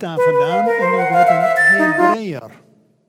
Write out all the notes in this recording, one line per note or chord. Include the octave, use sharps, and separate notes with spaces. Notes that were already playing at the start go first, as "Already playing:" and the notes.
B4
B4
F5
A#4
C5
F#5
F5
E5
E5
A6
D#4
F4